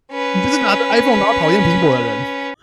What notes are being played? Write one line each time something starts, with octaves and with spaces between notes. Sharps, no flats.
C#4 B4